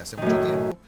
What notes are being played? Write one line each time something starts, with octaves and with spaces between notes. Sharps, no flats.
F#2 A2 D#3